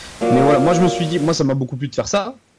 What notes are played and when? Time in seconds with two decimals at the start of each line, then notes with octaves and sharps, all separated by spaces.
0.21 F#3 A#3 F4 D5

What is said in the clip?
Mais voilà, moi, je me suis dit, moi, ça m'a beaucoup plu de faire ça.